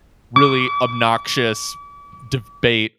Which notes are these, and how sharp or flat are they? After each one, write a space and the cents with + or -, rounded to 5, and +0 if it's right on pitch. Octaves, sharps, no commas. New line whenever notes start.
D6 -40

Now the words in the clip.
really obnoxious debate